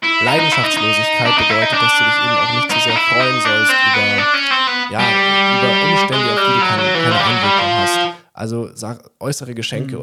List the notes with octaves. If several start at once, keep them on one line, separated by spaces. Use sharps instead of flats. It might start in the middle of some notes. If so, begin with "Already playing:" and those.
E4
D#4
D#4
E4
D#4
D#4
D4
D#4
E4
D#4
D4
D#4
D#4
E4
D#4
D4
C4
B3
D4
C#4
C4
B3
G3
G#3
G3
F#3
F#3
E3
F3
G3
F#3
G3
F3